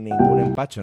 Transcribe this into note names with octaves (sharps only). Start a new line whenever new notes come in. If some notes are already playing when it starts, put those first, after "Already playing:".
F#5
C2 G5